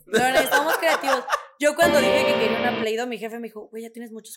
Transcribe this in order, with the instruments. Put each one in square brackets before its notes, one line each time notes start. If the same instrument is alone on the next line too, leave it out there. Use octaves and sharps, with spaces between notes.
[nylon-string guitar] E3 G3 [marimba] A#3 [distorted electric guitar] D4 [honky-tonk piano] D5
[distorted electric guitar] A2 A#4 [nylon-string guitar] E4 G4 C5